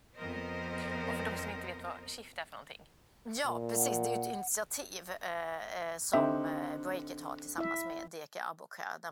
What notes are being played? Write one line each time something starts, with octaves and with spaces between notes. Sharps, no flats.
F2 B3 A#4 C5 D#5
A#2
F#5
D3 C4 D#4 G4 E5
E4 E5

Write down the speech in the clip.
Mm. Och för de som inte vet vad Shift är för någonting? Ja, precis. Det är ett initiativ eh, eh som eh, Breakit har tillsammans med DK Abocare där